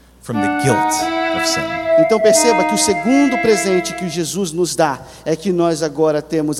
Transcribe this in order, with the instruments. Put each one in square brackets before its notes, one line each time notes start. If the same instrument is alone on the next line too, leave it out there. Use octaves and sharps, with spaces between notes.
[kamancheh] D4 [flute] F#5
[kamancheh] D#4
E4
[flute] F5
E5
F5
E5
[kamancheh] D#4 [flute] F5
[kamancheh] E4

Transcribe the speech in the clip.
from the guilt of sin. Então perceba que o segundo presente que Jesus nos dá é que nós agora temos